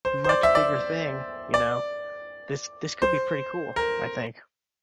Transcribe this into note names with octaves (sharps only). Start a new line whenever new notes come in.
C5
C5
D5
E5
D5
D5
C5
A#4